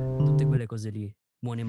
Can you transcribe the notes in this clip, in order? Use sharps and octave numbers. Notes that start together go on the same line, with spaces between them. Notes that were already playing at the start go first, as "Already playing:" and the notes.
Already playing: C3
D3